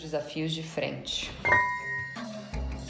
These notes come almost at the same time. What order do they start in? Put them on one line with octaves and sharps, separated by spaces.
C7 B5 A#6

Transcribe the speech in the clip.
desafios de frente.